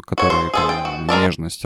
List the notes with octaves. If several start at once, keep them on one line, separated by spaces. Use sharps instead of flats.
F#4 C#5
C5
G#4 A4 C5
G5
F#4
G#3 A#4 D5 A5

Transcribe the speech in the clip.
которые там нежность,